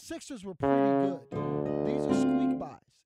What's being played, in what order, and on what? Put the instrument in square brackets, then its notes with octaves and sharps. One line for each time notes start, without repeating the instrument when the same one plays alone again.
[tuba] C#3
[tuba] D2 [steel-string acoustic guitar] D3 F3
[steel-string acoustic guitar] D#5
C4 F4 F5